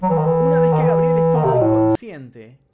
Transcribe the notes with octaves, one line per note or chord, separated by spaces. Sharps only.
F#3
E3
D#3
E3
D#3
E3
D#3
C3
B2
A2